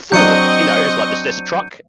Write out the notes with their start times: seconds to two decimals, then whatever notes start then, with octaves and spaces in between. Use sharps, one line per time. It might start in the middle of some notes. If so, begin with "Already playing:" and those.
0.12 F#3 C4 D4 D#5 C#6 G6 C#7 D#7